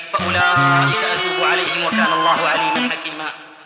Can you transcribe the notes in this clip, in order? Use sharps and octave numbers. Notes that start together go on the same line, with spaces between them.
F#2
G4
C#3
A3
F#4
C#5
A3
C6
D4
A5
B3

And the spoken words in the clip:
فأولئك أتوب عليهم وكان الله عليما حكيما.